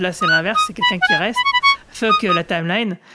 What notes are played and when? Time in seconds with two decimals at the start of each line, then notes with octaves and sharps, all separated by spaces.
0.21 D#6
0.28 F#6
0.55 D#6
0.81 B5
1.01 F#5
1.08 G#5
1.36 B5
1.44 C#6
1.53 B5
1.63 C#6
2.09 D#6
2.29 D#6